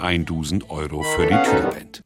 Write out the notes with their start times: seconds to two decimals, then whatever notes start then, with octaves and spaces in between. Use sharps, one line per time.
1.01 D#3 B5
1.18 E2 E3 A4
1.31 B3 C#4 F5 F#5
1.45 C4 C#4 D#4 F#4 A4 B4
1.61 F#2 D#3 G3 B3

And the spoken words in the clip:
1000 Euro für die Tüdelband.